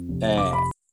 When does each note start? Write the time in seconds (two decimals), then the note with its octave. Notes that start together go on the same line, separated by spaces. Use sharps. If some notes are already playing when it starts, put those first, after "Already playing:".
Already playing: F2
0.09 F1
0.37 F1 D6
0.53 B5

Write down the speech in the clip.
é,